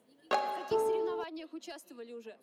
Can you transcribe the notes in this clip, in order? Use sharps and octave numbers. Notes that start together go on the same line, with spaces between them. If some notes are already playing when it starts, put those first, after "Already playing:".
C#5 D#5 G#5
A4